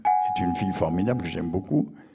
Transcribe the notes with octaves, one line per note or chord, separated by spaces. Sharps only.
F#5 G#5